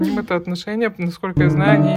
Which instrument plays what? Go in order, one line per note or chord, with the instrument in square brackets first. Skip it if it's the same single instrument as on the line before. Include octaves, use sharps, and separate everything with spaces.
[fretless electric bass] D3 D#3
[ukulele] D4 D#4 E5